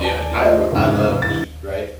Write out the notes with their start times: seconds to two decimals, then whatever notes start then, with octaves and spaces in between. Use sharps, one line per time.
0.04 B4 D5 G#5 A5
0.40 A3 F4 C5 D#5 E5
0.72 F1 C#2 G#2
1.22 E3 A6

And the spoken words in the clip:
the idea. I, I love meat, right?